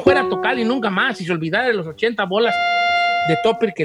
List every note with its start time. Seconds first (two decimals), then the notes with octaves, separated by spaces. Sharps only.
0.07 F#4
2.45 F5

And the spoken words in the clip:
fuera a tocar y nunca más y se olvidara de los 80 bolas de topper que